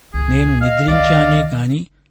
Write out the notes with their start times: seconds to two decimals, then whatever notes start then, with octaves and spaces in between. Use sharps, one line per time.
0.14 E1 C#2 G#4
0.61 D#5 F5 F6
0.88 C#2 D#3 D5 D#5 F5